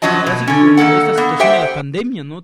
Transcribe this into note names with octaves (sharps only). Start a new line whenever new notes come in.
F2 F3 F#3 C#4 D#5 A5
B2
D3 C#4
D#3 A#3 A4 F#5
A#3 B3
G4 C5 E5 F#5 G5